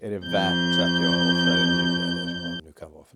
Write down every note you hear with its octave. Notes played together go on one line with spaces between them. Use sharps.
F2 G6